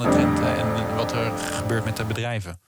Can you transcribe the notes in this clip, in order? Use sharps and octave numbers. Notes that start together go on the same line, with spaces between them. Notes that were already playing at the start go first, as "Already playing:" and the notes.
F1 F2 D3 G3 D4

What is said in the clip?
de trend en wat er gebeurt met de bedrijven.